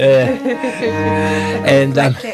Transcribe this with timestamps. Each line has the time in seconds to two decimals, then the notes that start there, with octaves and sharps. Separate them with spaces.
0.22 C#4
0.53 D#4
0.84 G2 D#3 D#4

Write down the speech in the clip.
Uh, and um,